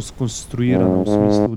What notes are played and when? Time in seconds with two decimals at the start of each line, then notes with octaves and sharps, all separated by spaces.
0.69 F#2
1.06 G#2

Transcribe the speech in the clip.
skonstruirana v smislu,